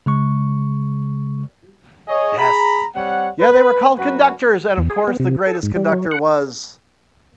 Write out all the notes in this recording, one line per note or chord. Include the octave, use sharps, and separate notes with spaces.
C#3 G#3 C#6
G#4 C#5 D#5
G#4 A#5 B5
G3 C4 C#5 F#5
B4
F#2 F#4 B4
E2
G#4
B3
C3
A4
G#2
G3
F#3
F#5